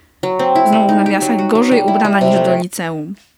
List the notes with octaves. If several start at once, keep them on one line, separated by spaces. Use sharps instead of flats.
F#3
C4
E4
G3
D#4
G4
F#3
F#4
F#3
G3
E4
G3
C3
A3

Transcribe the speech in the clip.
znowu w nawiasach gorzej ubrana niż do liceum.